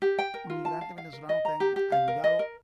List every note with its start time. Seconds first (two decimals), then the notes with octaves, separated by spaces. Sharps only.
0.02 G4
0.19 G5
0.34 A#4
0.50 F4
0.65 A5
0.81 F5
0.98 F5
1.13 A#4
1.29 D#5
1.45 A#5
1.60 G4
1.76 G4
1.92 F5
2.08 A#4
2.24 D#5
2.39 A#4